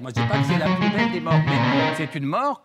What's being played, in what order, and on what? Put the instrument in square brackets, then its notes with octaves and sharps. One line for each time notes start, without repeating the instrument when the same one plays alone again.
[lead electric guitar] A#2
C#3
F3
F#3
G#3
A#3
D#3
C#3
A#2
B2
C#3
D#3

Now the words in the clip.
Moi, je dis pas que c'est la plus belle des morts, mais c'est une mort